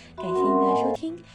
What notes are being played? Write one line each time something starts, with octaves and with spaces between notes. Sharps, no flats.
F#4 E5 B5 C6
C4 C#4 A#4 F#5 B5 C6
A#3 D#5 G#5
A4 C5 F5